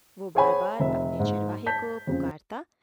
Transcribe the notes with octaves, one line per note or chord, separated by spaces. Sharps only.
G#4 C5 C#5 F#5 G#5 B5
F1 E5
G#2
A5 G6 B6
F2 C#3